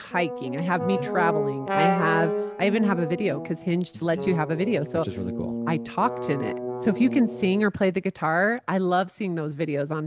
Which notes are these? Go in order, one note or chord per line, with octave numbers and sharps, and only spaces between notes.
B3
C#4
B3
G#3
G3
G#3
A#3
B3
E3
C#3
B2
A#2
B2
B2
A#2
B2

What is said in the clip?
hiking, I have me Mhm. traveling, I have, I even have a video because Hinge lets you have a video. So which is really cool. I talked in it. So if you can sing or play the guitar, I love seeing those videos on